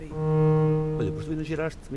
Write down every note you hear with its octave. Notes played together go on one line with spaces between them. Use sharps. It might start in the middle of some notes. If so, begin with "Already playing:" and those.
D#3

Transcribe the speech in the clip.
aí. Olha, depois tu ainda giraste, como